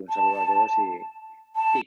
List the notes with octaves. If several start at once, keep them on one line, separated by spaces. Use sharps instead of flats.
A5
A5